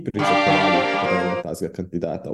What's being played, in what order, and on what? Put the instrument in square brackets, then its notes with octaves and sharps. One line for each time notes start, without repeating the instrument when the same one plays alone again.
[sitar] D3 G3 [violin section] D4 G4 D5 F5
[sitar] D3 G3
C4
A#3
G3
F3 A#3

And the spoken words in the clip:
pričakovali od enega takega kandidata.